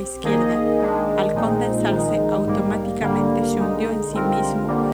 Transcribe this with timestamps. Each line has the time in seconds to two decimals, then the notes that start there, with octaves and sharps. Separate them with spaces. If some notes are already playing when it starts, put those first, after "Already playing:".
Already playing: C4 G4
0.24 D#3 A#3 D#4 G#4 D#5
0.79 D#3 G#3 D4
1.34 A#2 F3 G#3 C4 D#4
1.91 D#3 G#3 D#4
2.45 G#2 G3 A#3
3.01 D3 G3 A#3
3.57 D3 G#3 D#4
4.13 D3 G3 C4 F4 A#4
4.68 D3 G3 A#3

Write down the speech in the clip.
izquierda. Al condensarse, automáticamente se hundió en sí mismo